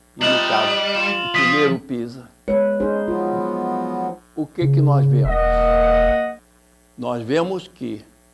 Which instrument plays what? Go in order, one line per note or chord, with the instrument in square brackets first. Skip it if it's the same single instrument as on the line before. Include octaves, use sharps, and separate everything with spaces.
[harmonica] F3 D#4 [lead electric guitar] G3 [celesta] D#5 F#6 E7 [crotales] F#7
[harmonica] F4 [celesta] E7
[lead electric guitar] F3 [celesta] D#6 [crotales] B6
[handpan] G#3 B4 [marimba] C#5
[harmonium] C#4 [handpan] D#4 G#4 C5
[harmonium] F3 F#3 B3 [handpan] F4
[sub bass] C#3
[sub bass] E1 [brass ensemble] A#3 D#5 F#5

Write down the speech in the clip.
e no caso, o primeiro PISA, o que, que nós vemos? Nós vemos que